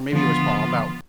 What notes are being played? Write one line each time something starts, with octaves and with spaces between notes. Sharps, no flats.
D3 F3 B3 F4